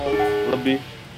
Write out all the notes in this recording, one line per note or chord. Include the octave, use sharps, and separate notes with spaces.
G#4
D#4
F#5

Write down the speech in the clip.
lebih